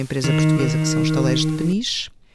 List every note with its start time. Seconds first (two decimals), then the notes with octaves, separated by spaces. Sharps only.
0.24 D#3
0.59 D#3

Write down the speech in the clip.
empresa portuguesa que são os taleiros de Peniche